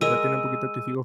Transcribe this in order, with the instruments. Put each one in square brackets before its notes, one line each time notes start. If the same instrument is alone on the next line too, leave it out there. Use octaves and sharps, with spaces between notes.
[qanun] G#3 A#4 [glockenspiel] E6 D#7